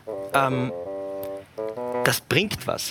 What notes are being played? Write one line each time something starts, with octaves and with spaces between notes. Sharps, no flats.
A2
G2
F2
E2
F2
G2
A2
B2
B2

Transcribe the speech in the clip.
ähm, das bringt was.